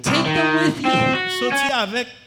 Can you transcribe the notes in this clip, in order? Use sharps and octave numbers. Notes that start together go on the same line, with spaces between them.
C2
D#3
C4
F#4
C#4